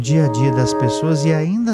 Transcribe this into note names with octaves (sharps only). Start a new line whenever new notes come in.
D#4 G#4 C#5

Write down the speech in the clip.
dia a dia das pessoas e ainda